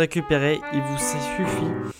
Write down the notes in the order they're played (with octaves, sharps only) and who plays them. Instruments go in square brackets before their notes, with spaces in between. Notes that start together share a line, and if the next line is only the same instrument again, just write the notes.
[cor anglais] G#4
D4
[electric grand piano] B3 C#7
G#2 B2 G3